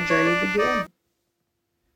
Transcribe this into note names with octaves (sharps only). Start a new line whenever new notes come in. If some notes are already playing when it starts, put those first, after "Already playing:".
Already playing: D4
C#5
D5
D#4 D5